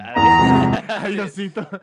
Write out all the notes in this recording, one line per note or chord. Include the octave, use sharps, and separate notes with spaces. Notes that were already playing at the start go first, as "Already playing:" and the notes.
E2 A#5
C3 F3 G#3